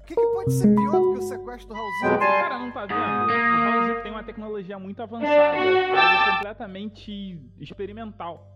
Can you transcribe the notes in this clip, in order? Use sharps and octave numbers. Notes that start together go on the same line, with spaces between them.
A#4
C3
G#3
B5
F#4
B5
F2 B2 F#3 G#3 B3 G5
G3 G#5 A5 C6
G#2 D#6
A#3
D4
F#4
G5 A5 D6 E6 A6